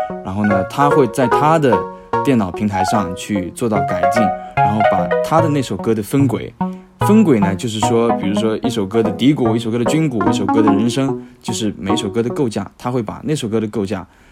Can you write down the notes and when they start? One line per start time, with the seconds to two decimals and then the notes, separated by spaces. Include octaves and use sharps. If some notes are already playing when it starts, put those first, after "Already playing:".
Already playing: D#5 F#5
0.10 F#3
0.44 F#5
0.50 A#2 C#5 F5
0.81 B4
0.91 F3 A#4 C#5
1.23 A#4
1.31 B2 G#4 B4
1.72 F#3 A#4 C#5
2.13 A#2 A#4 C#5
2.54 F#3
2.73 G#5
2.80 F#5
2.88 F5
2.95 A#2 B4 D#5
3.35 F3
3.76 C#3 F5
3.89 D#5
4.03 C#5 F5
4.16 F#3 D#5 F#5
4.57 C#3 F5 G#5
4.80 F5
4.84 D#5 F#5
4.98 F3
5.11 B4 D#5
5.39 A#2 A#4 C#5
5.79 F#3
6.20 A#2
6.61 F#3
7.01 A#2 G#4 B4
7.42 F3
7.83 A#2 B3 D#4
8.09 G#3 B3
8.23 F#3
8.37 G#3
8.64 A#2 A#3
8.94 A#3
9.04 F3 G#3 B3
9.45 A#2 A#3
9.86 F#3 G#3 B3
10.21 F4
10.26 A#2 B3 D#4
10.48 C#4
10.57 D#4
10.67 F#3 C#4 F4
11.08 B2
11.48 F#3
11.89 A#2 D#4 F#4
12.30 F#3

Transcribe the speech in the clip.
然后呢，他会在他的电脑平台上去做到改进，然后把他的那首歌的分轨，分轨呢，就是说，比如说一首歌的底鼓，一首歌的军鼓，一首歌的人声，就是每首歌的构架，他会把那首歌的构架，